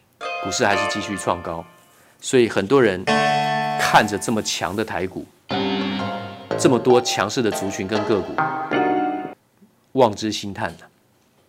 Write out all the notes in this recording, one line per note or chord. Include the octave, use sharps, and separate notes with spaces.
C5 D#5 F5
F4 A4 D5 D#5
D3 A3
G2 C3 C4 C#4 F4 A#4 C5 F#5
C#5
G#2 A#4 C5 F5
A1 F3
G5
D#3 F3 A3
G#3 A3 E4
C3 D#3
C2 D4 D#4 F4 F#4 F#5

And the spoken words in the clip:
股市还是继续创高，所以很多人看着这么强的台股，这么多强势的族群跟个股，望之兴叹的。